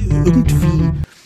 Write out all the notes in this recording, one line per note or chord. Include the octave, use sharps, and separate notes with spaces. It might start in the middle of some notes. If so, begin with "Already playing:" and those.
Already playing: A1 G2
D3
E3
E1 D2 D3
F3
E3